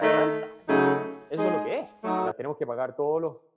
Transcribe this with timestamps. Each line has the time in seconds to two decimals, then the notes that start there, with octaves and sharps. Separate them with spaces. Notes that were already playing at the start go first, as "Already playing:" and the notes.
0.01 D#3 A3 D#4
0.69 C#3 F#3 A3 D#4 G#4
1.36 G#3 D#4 G#4
2.03 F#3 A3 D#4 F#4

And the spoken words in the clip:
de rentas, en realidad. Eso es lo que es, y la tenemos que pagar todos los,